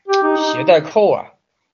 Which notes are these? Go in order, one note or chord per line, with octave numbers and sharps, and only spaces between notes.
G4
D#4
D#4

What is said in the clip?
鞋带扣啊，嗯，